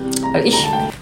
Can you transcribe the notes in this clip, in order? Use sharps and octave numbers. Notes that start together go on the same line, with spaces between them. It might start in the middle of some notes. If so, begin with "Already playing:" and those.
Already playing: E2 C3 G3
A#5
E1 D2 D3 A3 D4 A#5
A5
G5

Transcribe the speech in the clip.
Weil ich